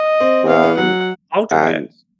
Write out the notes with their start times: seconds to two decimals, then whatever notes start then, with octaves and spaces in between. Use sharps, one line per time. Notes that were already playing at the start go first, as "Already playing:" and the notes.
Already playing: D#5
0.20 C4
0.48 B3 F5
0.63 B3
0.77 F#3 F#5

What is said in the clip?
Um, I'll do and it.